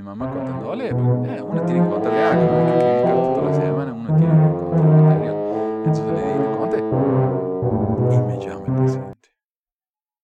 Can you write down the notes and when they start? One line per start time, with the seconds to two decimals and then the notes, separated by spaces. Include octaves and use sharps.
0.21 C3
0.31 C#3
0.40 C3
0.56 A2
0.91 G#2 B2
1.52 E3
1.62 F3
1.98 A2
2.32 B2 F3
2.41 E3
2.51 D#3
2.58 E3
3.03 C3 F3
3.15 E3
3.28 C#3
3.38 F#2 D3
4.09 F2 D#3
4.19 E3
4.30 D#3
4.72 E3
4.80 F#2 D#3
5.15 G#2
5.51 A2
5.86 D#3
6.10 E3
6.21 C#3
6.57 A2
6.92 G2 C3
7.01 C#3
7.09 C3
7.27 F#2
7.62 G2 B2
7.71 A2
7.80 G#2
7.89 A2
7.97 G#2 B2
8.33 G2
8.68 C3